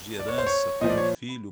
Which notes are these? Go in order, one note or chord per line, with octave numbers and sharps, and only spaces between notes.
D5
C#5
C5
C#5
A#2 F3 D#5
D5
C#5